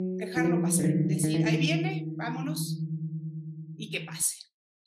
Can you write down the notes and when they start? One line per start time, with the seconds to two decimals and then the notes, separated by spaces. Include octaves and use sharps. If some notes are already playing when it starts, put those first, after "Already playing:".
Already playing: F#3
0.37 E3
0.44 F3
0.79 D3
0.84 D#3
1.24 D#3
1.34 E3
1.45 D#3